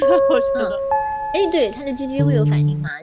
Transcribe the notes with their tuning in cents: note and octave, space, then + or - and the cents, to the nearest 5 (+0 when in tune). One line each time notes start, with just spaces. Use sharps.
C#5 -25
A5 -40
D3 +5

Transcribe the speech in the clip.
我觉得，哎，对，他的鸡鸡会有反应吗？